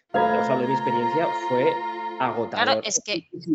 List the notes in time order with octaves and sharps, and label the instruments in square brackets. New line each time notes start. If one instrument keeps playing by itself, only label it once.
[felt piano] A3 C5 G#6 [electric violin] F4 [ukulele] B4 F5 [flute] A#5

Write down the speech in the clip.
os hablo de mi experiencia, fue agotador. Claro, es que...